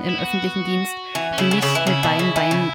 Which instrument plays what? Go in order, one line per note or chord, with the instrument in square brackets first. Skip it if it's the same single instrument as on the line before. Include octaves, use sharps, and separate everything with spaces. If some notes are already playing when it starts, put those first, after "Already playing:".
Already playing: [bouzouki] B3
[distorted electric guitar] E4
F#4
[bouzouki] E3
[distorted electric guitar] C#4
[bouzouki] C#3 [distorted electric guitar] E4
[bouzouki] C#3
[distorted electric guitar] F#4
[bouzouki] C#3 [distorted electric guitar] E4
[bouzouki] E3
[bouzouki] C#3 [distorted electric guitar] E4
[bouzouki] B2
C#3
E3
C#3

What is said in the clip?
im öffentlichen Dienst, die nicht mit beiden Beinen